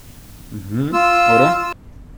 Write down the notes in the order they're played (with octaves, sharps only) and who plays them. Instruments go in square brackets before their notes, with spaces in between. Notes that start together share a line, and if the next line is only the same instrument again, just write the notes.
[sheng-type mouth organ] F4 E6